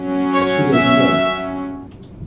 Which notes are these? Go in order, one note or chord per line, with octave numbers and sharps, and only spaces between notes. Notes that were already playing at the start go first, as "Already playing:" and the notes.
Already playing: F#3 C#4
C#5
E5